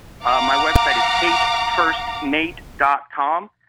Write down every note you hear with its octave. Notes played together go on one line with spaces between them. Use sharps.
F5 F#5 A#5 D6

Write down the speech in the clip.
uh, my website is katesfirstmate.com.